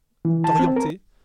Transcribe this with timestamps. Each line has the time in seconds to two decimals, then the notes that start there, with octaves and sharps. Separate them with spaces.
0.25 E3
0.44 A5
0.59 C4
0.76 A#4